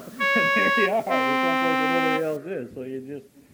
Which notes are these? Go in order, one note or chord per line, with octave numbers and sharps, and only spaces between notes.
C#5
C4